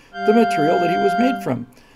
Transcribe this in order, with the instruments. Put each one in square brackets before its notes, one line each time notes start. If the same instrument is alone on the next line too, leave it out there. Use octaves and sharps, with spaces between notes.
[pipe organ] G3 F5 G6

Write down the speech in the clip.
the material that he was made from.